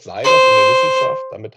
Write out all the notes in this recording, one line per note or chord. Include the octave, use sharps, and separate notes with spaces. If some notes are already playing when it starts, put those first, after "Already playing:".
C5